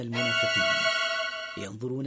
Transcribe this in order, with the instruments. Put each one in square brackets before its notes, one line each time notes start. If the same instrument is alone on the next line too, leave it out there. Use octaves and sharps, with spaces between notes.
[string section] E5 C#6 F6 F#6